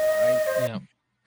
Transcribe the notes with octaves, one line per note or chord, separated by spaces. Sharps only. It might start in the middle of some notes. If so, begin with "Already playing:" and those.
Already playing: D#5
C5